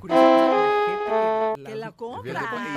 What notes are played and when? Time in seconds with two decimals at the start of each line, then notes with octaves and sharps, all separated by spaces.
0.11 C4 E4
0.55 G#4
1.08 A3